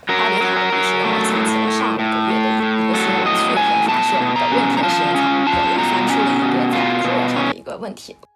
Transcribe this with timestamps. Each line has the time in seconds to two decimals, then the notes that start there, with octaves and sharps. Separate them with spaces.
0.09 F#3 A#4
0.40 F#3
0.56 A#4
0.72 F#3
1.04 A3
1.36 A2
1.67 A2
1.99 A2
2.30 A3
2.62 A2
2.94 F#3 A4
3.25 A2 D#5
3.57 A2 G#5
3.88 B2 A5
4.20 B2
4.36 A#5
4.52 C#4
4.77 A#5
4.83 F4 A5
5.15 C#4
5.46 F4 A5
5.78 B2 A#5
6.10 C#4
6.42 B2
6.73 F4
7.04 B2
7.36 C#4